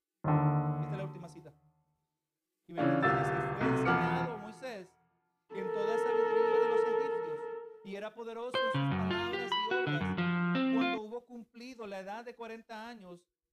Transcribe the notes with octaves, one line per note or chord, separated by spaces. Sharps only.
D#2 D3
C#3 E3 C#4 D4 F4
D1 C2 F4 G4 E6 A6
B1 C3 A3
E1 F3 F#5 D6 F6 C#7
A4 A#4
C5
C#3
F#2
F4
G4
B5
F#4
D3
F#2
F3
C4
F4